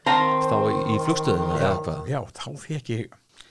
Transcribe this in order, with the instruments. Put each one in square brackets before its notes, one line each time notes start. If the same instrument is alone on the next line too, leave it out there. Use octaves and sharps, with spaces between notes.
[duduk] D#3 [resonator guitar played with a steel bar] C4 [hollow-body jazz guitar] C5 F5 A#5 [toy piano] A5